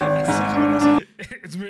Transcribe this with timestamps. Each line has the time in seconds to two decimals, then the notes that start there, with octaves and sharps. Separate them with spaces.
0.01 G#1
0.28 G#2
0.55 D4
0.81 D4